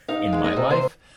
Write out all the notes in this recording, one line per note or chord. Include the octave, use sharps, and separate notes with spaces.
D#4 F5
G#3
D#5
C3
C5